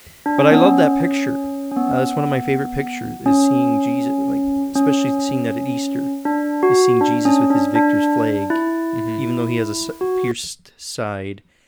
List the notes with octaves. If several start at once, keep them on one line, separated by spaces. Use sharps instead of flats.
D4
C#4
B3
C#4
C#4
C#4
B3
C#4
C#4
D4
F#4
D4
C#4
D4
D4
E4
F#4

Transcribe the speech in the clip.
But I love that picture. Uh, that's one of my favorite pictures is seeing Jesus like especially seeing that at Easter is seeing Jesus with his victor's flag Mhm. even though he has a pierced side,